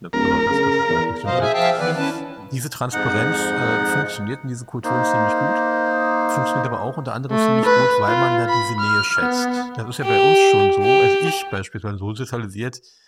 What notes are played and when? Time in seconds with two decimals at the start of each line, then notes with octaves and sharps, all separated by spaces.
0.13 D1 A#4
0.50 C#3
0.88 E2
1.25 B2 F3 C5 D#5 F5
1.41 G#4 E5 G#5
1.54 F3 E5 F5 G5 A5
1.79 D#3 E3 B3 B4 D5
1.97 C#4 E4 B4 A5
2.93 F2 G#2 D#4 F#5
4.84 A#3 D#4 C5
7.31 A3
7.65 B4
8.08 F4
8.49 B5
8.80 F6
9.19 B3
10.04 G4
10.83 G4